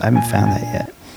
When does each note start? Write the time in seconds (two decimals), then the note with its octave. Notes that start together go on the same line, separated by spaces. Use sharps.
0.15 A#2 G#5
0.46 D4 G#5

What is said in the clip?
I haven't found that yet,